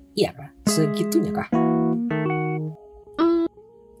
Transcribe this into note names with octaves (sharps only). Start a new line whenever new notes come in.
G#3 G#4 E5
E3 A#3 E4 F#4
D#3 A3
F#4 F#5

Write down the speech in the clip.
Iya kah? Segitunya kah? Hmm,